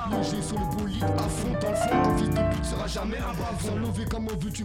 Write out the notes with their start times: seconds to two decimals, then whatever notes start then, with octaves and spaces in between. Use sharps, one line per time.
0.11 G2 D#3 G3 B3 G5
0.56 G#5
1.01 G2 D#3 G3 B3 G5
1.54 D5
1.63 D#5
1.73 E5
1.81 F5
1.91 D3 F3 A3 C4 F#5
2.36 E5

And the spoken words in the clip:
Le G sur le bolide à fond. Dans le fond, un fils de pute sera jamais un bavon Sans lever comment veux-tu